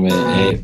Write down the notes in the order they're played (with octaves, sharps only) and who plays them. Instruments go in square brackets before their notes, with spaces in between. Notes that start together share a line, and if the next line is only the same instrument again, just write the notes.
[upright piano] C3 [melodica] B4
[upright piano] B2
A#2
B2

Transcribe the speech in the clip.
me è